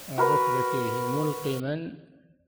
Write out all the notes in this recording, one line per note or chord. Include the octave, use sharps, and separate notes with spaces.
F#4 A#4 B4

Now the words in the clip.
ركبتيه ملقما